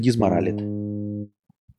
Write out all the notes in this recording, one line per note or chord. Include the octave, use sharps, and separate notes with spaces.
G#2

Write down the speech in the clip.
дизморалит.